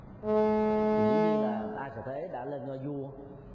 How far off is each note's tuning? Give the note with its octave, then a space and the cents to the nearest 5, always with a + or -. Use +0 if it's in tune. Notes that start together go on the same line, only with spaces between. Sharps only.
A3 -45